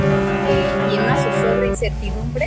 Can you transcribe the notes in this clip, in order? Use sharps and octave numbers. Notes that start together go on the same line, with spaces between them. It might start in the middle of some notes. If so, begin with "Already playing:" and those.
Already playing: C#2 C#3 G3 C#4
C#3
C#2
C#4
G3
C#3
C#2
C#4
G3
G3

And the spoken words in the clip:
eh, y en una zozobra incertidumbre.